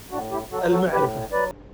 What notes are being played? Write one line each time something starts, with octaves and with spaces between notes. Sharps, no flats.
A2 D4 F#4
E4 G4
F#3 F#4 A4
F#4 A4
A2 G4 B4
F#3 B4 D5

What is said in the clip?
المعرفة.